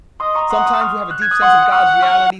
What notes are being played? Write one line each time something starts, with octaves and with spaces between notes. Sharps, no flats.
D#5 C6 D#6
A#5 C#6
F#5 C6 D#6
C6 D#6
C#6 F6
F#6
G#6
D#6 F#6
F#5 C6 D#6
F#6
F#5 C#6 F6
C#6 F6